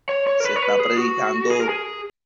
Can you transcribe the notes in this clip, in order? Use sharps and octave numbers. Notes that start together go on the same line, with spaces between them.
C#5
C#5
A#4
B4
C#5
B4
G#4
F#4
G#4
A#4
G#4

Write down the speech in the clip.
se está predicando